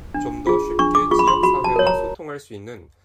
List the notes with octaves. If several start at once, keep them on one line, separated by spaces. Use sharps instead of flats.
D4
F4 G#4
D4 C#6
D6
F4 G#4 C#6
B5
C6
F#4 B5
A5
A#4 C#5
A#5